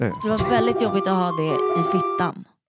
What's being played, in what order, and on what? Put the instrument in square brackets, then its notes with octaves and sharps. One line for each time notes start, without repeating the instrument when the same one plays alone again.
[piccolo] B5
C6
C#6
[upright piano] F4 G4 [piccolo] D6
[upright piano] F#4
F4 G4
[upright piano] F4 G4 [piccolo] D6
[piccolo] C#6
C6
[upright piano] F#4 G#4 [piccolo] D6
[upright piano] F4
F#4
F4 G4